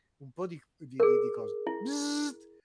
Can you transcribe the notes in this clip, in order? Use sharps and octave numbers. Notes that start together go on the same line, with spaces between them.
G#4 A#4
E4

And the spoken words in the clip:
un po' di, di, di, di cosa. Bzzzt,